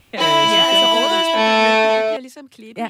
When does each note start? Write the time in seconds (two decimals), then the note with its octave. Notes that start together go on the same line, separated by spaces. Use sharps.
0.18 E4 B5
1.36 A3